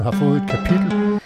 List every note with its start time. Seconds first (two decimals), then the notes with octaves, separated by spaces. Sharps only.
0.12 G3
0.50 E5
0.69 G3
0.90 G#3